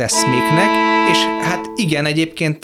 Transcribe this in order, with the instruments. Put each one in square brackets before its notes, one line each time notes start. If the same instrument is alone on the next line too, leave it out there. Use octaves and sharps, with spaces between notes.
[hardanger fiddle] A3 E4